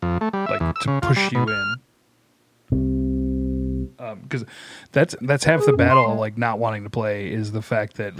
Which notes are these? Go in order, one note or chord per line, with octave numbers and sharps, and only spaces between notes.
F2
A3
G3
E5
E2
E6
C#3
F4
G3
B2
F6
C2 C3
B4
G#4
F#2
C6
G#3